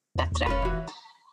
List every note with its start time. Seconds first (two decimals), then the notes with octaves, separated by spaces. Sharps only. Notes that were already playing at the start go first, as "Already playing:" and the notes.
0.15 E2
0.32 D#2
0.46 F1 C#4 F4 B4
0.62 E3 F#4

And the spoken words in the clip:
bättre.